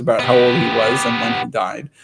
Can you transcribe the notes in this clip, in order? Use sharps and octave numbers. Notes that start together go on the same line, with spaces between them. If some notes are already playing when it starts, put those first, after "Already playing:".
B3 G4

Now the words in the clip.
about how old he was and when he died.